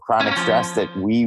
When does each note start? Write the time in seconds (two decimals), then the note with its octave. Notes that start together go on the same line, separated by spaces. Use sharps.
0.21 C#4
0.26 A#3
0.31 C#4
0.37 F3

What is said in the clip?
chronic stress that we